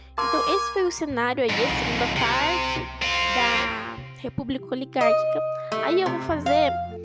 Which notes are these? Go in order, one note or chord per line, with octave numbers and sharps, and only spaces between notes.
A#3 G#5 A5 C6 D6 E6
F2 G#2
C3
C4 F4
D#5
A3
C3
F5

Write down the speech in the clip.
Então, esse foi o cenário aí, a segunda parte da República Oligárquica. Aí eu vou fazer